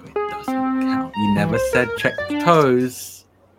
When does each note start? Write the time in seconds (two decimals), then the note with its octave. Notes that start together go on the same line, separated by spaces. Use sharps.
0.16 G#4
0.48 C4
1.14 A#5
1.37 E3
1.54 C5
1.73 A#4
1.98 G#6
2.18 D5
2.30 D4